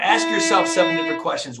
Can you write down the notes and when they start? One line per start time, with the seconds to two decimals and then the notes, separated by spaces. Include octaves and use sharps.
0.08 E4
0.79 E4